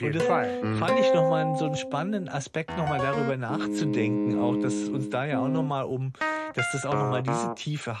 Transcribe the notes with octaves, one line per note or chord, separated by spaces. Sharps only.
B3
C4
E2
F#5
C#5
A#3
G#2
C3
D#4
F5
G#2
A#2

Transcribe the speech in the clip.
jeden und das Fall. Fand ich noch mal so einen spannenden Aspekt noch mal darüber nachzudenken, auch dass uns da ja auch noch mal um, dass das auch noch mal diese Tiefe